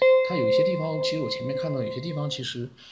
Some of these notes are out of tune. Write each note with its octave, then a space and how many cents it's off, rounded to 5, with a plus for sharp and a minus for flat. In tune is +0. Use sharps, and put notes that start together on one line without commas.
C5 -15